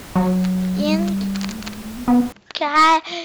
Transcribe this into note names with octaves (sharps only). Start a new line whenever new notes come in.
F#3
G#3
G3
A3
G#3
A3
B3
B3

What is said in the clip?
应该